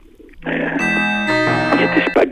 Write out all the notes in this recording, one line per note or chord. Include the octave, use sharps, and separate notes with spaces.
E3
E2 G#3 G6 B6 E7
B2 D#4 A6 B6
B1 E2
F3